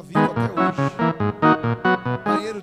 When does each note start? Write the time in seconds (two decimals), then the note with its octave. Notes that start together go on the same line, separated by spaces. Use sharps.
0.15 D#3 G#3 B3
0.36 A#2
0.57 F#3 C#4 E4
0.78 C#3
0.99 E3 A#3
1.20 G#2
1.42 D#3 A#3 D#4 F#4
1.63 A#2
1.85 F#3 B3 F#4
2.05 B2
2.26 G#3 D#4